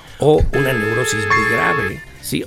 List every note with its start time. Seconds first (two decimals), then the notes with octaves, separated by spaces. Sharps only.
0.54 G#4 A4
1.30 C#6 A6 C7